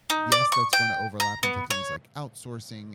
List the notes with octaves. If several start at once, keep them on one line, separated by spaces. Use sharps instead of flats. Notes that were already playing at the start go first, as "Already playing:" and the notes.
D#4
D5
C#6
G5
A#5
B3
C#5